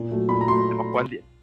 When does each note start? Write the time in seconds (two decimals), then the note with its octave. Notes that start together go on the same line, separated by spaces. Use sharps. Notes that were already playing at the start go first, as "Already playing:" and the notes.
Already playing: A#2
0.11 F#3 A3
0.28 A#2 B5
0.41 A#5
0.47 F#3 A3 C6